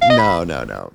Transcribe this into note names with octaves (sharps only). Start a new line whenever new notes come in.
F5
D#5
B5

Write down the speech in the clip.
No, no, no.